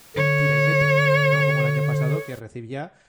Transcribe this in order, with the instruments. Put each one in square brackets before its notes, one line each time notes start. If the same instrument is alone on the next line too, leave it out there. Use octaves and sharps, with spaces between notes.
[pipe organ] D3 [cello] C#5